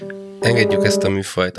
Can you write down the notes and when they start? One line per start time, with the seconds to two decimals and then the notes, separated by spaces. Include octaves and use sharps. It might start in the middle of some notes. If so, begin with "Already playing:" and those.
Already playing: G3
0.42 G3
0.56 G#3
0.69 G3
0.83 G#3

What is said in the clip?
engedjük ezt a műfajt,